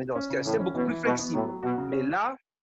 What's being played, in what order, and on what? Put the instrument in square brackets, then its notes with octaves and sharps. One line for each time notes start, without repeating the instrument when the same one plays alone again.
[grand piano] C#4
C#3
[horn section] A2 [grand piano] E3
[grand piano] C#4
[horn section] B2 [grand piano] E3
[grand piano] E3
[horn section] B2 [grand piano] E3
[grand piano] B3
[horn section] A2 [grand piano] F#3
[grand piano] F#3
[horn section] B2 [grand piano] F#4
[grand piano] C#3
C#4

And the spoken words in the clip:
est dans un système beaucoup plus flexible. Mais là,